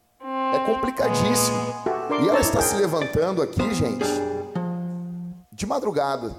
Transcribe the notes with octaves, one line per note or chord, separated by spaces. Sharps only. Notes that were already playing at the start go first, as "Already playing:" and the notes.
C4
A#2 G#3 B3
F#4 G4 A4 E5
D4 A#4 D5 C6 D6
D#4 C5 C#5 A5 A#5 E6
E4
G#4 A#4 G5
D5
B1 B3 C5 F5
B1 F#2 G3 D4 G#4
F3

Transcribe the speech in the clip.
é complicadíssimo. E ela está se levantando aqui, gente, de madrugada.